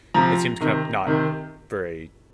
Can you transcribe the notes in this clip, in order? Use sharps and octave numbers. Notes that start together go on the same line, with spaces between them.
C3 F3 A#5
C3 D#3
C3 D#3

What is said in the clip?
it seems kind of not very